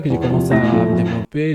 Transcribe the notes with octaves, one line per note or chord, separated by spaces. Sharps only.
E2
C3 F3
A2 A#6
F3 A3
F2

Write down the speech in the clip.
que j'ai commencé à me développer,